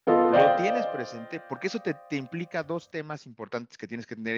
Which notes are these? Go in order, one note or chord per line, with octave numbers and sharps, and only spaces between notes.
B3 F4 A4 D#5
C5 D5 D#5 F5 G5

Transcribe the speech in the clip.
lo tienes presente, porque eso te, te, implica dos temas importantes que tienes que tener